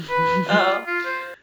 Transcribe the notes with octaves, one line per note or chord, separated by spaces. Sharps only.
B4
F4
F4
C5